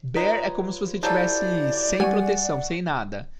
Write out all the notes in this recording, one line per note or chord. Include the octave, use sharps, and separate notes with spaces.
D#4 F4 B4 C#5
F3 F#3 E4 G4 A4 D5 G6
G3 F#5 G#5 C#6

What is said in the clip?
Bare é como se você tivesse sem proteção, sem nada.